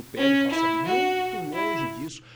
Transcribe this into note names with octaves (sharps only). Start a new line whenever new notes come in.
C#4
E4
F#4
E4